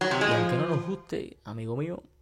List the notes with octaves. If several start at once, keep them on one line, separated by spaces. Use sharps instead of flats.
F#3
C3
G#3
F3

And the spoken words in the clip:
Y aunque no nos guste, amigo mío,